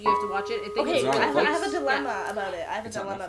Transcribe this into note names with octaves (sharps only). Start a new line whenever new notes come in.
G#4 B5 C#6